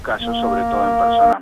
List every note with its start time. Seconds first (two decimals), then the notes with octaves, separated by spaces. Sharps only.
0.20 A#3